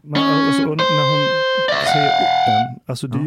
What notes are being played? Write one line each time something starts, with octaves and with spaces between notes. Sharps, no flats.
C#4
C5
D5 E5
F5 F#5